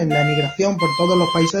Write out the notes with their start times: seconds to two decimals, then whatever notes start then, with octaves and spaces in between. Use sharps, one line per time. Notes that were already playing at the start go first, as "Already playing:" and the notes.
0.10 F5
0.79 C6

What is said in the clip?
en la emigración por todos los países